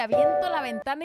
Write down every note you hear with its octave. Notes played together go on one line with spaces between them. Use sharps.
D5 F#5